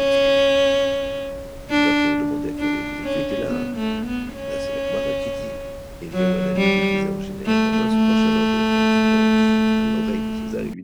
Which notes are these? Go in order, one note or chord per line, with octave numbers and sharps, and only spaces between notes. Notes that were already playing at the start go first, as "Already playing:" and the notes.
Already playing: C#4
D4
D4
C#4
B3
A3
B3
C#4
F#3
G3
A3
A3